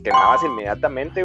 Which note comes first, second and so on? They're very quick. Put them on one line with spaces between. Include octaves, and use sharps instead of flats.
G5 C6 D6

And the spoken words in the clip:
quemabas inmediatamente,